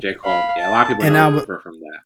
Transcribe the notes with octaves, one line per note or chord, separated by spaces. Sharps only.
F5 B5
A5
G#4